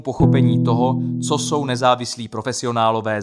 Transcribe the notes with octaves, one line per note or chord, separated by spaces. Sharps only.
B2 E3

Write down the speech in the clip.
pochopení toho, co jsou nezávislí profesionálové